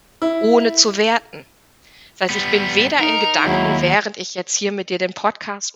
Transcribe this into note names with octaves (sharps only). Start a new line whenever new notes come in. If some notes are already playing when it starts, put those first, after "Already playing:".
E4
G3 B3
D#4 A#4
D#2 F#3 G#3 E4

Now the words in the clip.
ohne zu werten. Das heißt, ich bin weder in Gedanken, während ich jetzt hier mit dir den Podcast